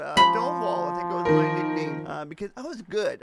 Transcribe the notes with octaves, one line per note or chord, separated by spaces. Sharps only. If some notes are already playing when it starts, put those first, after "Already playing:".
F3 B5
D#3 A#4